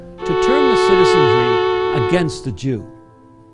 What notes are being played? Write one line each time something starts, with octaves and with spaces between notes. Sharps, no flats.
F#4 A4